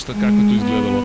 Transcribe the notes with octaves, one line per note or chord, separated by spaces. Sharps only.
G#3
B3